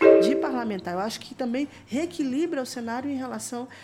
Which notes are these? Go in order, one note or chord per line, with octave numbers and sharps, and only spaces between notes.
E4 G4 A4 C#5 D#5